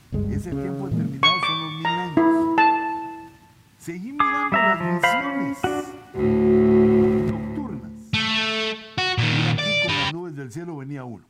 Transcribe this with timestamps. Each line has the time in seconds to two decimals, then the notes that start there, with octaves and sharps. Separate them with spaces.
0.12 F#1 C#2 G2 G#3
0.52 C#3
0.91 A#2 E3 G#3 A#3
1.23 C#6
1.43 D6
1.85 A#5
2.17 E4
2.58 A5
4.20 G#4 D6
4.52 G3 E5 A#5
4.80 F3
5.03 C5 F5 B5
5.21 C#4
5.64 D4 F#4
6.16 D2 A2 F#4
8.14 A3
8.98 F#4
9.18 A#2 D#3
9.59 D5
9.89 G4 B4